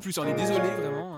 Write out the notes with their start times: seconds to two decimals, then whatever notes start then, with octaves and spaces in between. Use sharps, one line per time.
0.23 A#2 F3 G#3 A#4 D#5
0.39 D#5 G#5
0.55 C#5 F5
0.72 G#4